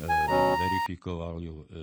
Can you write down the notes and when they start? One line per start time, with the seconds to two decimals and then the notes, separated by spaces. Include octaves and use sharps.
0.09 G#5
0.27 B2 F#3 C#4 A#5